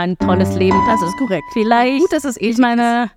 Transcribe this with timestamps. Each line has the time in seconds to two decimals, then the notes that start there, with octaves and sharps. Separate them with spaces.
0.20 G2
0.71 B5